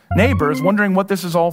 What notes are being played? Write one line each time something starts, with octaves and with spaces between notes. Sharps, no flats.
F#2 F5
C#6
C4
C6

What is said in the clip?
neighbors, wondering what this is all